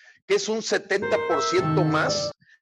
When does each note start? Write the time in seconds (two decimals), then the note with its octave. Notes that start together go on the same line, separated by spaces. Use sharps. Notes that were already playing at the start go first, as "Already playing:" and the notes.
1.02 A#4 C5
1.30 E5
1.58 C3 D#3 A4
2.09 D5